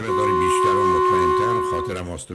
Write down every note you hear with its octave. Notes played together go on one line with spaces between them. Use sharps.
F#4 C6